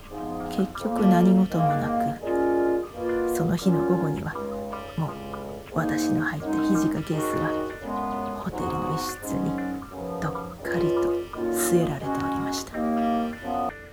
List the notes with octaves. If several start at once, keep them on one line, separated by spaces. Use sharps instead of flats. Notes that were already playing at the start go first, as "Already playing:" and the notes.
G#2 F3 B3
F2 F3 A#3
G#2 D#3 A#3
A#2 G#3 C#4 F4
B2 A#3 F4
A#2 F#3 C#4 F4
C#2 C#3 G#3
C#2 C#3 G#3
G#2 D#3 A#3 D#4
F#2 D#3 G#3 D#4
D#2 D#3 G#3 D#4 F#4
F#2 C#3 G#3 B3
G#2 F#3 B3 F#4
G#2 D#3 F#3 C#4
F#2 C#3 F3 B3
C#2 C#3 G#3 B3 F4
F#2 D#3 A#3 F4
B2 G#3 C#4 F#4
D#2 D#3 A#3
F#2 F3 B3